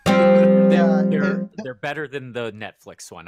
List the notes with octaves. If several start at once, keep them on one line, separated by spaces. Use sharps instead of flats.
F3 G3 C4